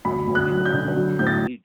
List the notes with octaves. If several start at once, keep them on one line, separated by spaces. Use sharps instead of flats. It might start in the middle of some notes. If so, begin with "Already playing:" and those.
D2 B5
D2
F#6
F#3
G6
D3
F#3
A2 G6
A6